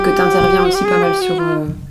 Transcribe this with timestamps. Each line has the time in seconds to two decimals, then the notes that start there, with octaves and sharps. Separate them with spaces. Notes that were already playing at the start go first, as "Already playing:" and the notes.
Already playing: G4
0.64 F#4
0.74 G4
0.86 G#4
1.03 G4
1.21 F#4
1.39 F4